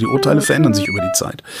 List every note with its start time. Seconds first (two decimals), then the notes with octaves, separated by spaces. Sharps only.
0.04 C#6
0.16 G4
0.30 G#3
0.44 A6
0.58 E4
0.69 D4
0.85 C#7
0.98 E5